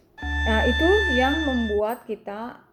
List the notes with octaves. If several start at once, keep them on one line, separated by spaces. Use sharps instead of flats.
D2 A5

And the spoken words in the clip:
Nah, itu yang membuat kita